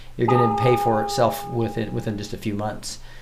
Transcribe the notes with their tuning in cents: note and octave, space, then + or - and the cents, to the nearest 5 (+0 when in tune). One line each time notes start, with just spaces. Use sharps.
G#4 -40